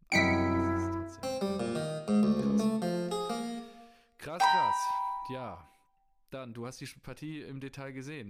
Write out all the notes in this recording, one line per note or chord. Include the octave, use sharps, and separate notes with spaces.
C2 F#2 E4 D#5 G5 B6 C#7 D7
C4
G3
A#2
D#3
G#2
D2
C#2
A3
F3
G#4
A#3
G5 A#5 B5